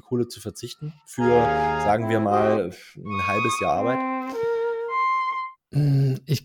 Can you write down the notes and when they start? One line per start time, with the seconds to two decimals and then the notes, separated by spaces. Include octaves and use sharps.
1.20 D#2 G#4 F5 G#5 A#5
1.98 A2 C4 E4
2.29 C4 F#4 G4 C5 D#5
3.10 C#6 D#6
3.78 C4
4.36 A#4
4.91 C6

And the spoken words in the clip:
Kohle zu verzichten für, sagen wir mal, ein halbes Jahr Arbeit? Ich